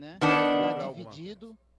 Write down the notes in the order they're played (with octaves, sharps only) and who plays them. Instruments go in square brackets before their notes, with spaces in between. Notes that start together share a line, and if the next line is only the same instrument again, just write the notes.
[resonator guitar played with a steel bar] D#3 B3 D4